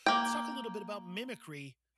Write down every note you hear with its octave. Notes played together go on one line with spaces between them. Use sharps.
A#3 G5